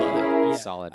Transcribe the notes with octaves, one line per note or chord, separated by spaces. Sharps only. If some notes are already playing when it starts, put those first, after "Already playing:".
Already playing: C#4 E4 G#4
A#4